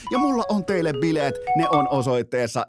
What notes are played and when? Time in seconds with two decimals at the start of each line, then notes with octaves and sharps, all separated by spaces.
0.07 B5
0.15 F#5 C#6
0.42 C#5
0.68 G#4
0.94 G#4
1.21 B4
1.47 F#5
1.63 C#6
1.73 F#5 D6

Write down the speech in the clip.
ja mulla on teille bileet. Ne on osoitteessa